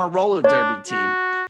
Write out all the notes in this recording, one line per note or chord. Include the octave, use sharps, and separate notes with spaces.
D4 C#5
F#4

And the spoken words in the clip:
a roller derby team.